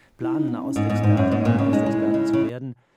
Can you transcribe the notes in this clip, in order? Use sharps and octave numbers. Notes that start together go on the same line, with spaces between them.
E4
D#4
B3
C#4
G#2
G#2 B3
G#2 D#4
F#2 C#4
G#2 A#3
A#2 B3
D#4
C#3 C#4
G#3 D#4
G#3 E4
C#3
C#3